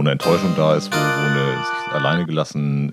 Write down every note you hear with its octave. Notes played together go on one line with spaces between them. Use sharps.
G2 C5 D#5
F4 A#4 D#5 A5 D6 F#6